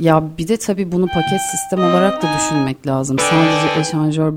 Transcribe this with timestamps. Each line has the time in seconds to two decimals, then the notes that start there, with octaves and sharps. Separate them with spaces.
1.08 G5
1.77 C4 D#5
2.18 D#4 G#5
3.18 D4 A4 B4 D5 D#5 G5 G#5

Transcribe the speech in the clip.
ya bir de tabii bunu paket sistem olarak da düşünmek lazım. Sadece eşanjör